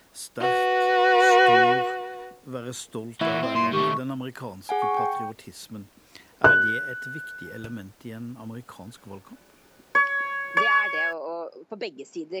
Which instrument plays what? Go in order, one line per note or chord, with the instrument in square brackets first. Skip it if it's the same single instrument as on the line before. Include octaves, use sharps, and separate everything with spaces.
[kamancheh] F#4 B4
[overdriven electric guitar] E3 F#4 [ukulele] E4
[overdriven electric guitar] C4
[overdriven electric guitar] A#2 [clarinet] C6
[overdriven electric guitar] D#3 A3 [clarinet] G4 [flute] C#6
[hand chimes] G#4 F#5 G#5
C#6
G5
[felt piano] F#6
[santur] C#5
C#5